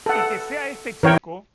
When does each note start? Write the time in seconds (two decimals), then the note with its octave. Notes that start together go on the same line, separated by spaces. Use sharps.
0.06 A4 F#5
1.03 E3 E4 A#4 C#5 G5